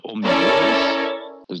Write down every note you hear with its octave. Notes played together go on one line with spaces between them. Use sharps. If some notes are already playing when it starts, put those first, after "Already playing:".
C#4 E4 A4 A#4 C#5 D5